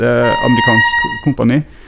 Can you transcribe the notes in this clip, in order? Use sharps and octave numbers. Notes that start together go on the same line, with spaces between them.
A#5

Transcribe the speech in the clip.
eh, amerikansk kompani